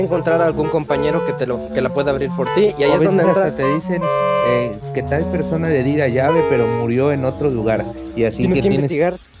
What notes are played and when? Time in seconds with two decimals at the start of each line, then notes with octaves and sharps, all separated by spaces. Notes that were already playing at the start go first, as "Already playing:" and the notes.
Already playing: C3
0.10 F3 A4 B4
0.29 C3 G#4
0.36 G4 A4
0.50 C#2
0.62 G#4 A#4
0.69 C#2
0.88 D2 A4 B4
1.09 F3
1.27 D3
1.47 D2
1.67 D2
1.87 F3
2.06 D2
2.25 F3
2.45 D3 A4 B4
2.65 D3
2.84 D2 A#4 C5
3.04 D3
3.23 F#3 B4 C#5
3.43 D2
3.62 F#3 C5 D5
3.83 F#3
4.01 C#3 C5 D5
4.20 F#3
4.41 C#3
4.60 C#3
4.80 C#3
4.99 E2
5.19 F#3
5.38 E2
5.58 F#2
5.78 C#3
5.97 F#2
6.17 F#2
6.29 B4
6.36 F#2 G#4 A#4
6.56 F#2
6.75 F#2
6.95 F#2
7.14 C2
7.34 C2
7.53 A#2
7.72 C2
7.93 C2
8.12 C2
8.32 C2
8.51 A#2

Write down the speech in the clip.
encontrar a algún compañero que te lo que la pueda abrir por ti y ahí O a es donde entra hasta te dicen eh, que tal persona le di la llave pero murió en otro lugar y así tienes que que tienes investigar